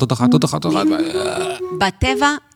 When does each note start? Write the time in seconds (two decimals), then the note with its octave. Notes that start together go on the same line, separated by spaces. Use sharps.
0.19 B3
0.65 D#4
0.82 D#4
0.97 E4
1.12 F#4
1.36 F#4
1.59 F#4
2.06 G#4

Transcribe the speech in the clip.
עוד אחת, עוד אחת, עוד אחת. בטבע